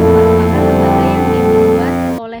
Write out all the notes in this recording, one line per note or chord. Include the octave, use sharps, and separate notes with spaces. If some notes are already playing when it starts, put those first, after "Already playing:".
Already playing: F2 A#2 A3 E4 A4
D3 G3 C4 E4 G4
A#2 G3 D4 A4